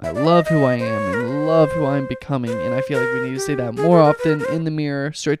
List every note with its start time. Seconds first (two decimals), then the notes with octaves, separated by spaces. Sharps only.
0.04 E5
0.15 D5
0.25 E5
0.35 D#5
0.45 D#5
0.80 C5
0.87 C#5
1.13 A#4
1.21 B4
1.28 C5
2.47 B4
2.53 C5
2.95 A#4
3.36 G4
3.77 G#4
3.91 A4
4.05 A#4
4.19 B4
4.29 A#4
4.39 A#4
4.45 C5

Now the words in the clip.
I love who I am and love who I'm becoming. And I feel like we need to say that more often in the mirror, straight